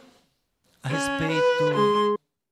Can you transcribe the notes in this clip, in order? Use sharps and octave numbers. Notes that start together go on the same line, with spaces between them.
C#4
B4
G#3 C6